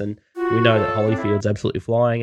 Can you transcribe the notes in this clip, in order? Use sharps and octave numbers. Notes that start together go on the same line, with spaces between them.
F4 F#4
F4 A4 C#5
D3 C4 D4
E4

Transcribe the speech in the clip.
And we know that Holyfield's absolutely flying.